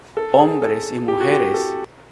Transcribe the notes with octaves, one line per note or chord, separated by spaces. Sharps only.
A4
G#4
A4
G4
F#4
G4
A4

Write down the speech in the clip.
hombres y mujeres